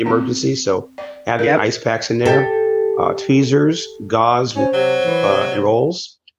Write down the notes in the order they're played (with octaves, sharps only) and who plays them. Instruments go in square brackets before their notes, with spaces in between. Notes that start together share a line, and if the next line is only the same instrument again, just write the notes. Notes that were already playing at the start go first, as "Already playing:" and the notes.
[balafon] C4
D5
A#4
[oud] G4 A4
[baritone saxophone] C#4 [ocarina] C5
[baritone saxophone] C3 [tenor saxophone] F#3
[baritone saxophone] E3
C3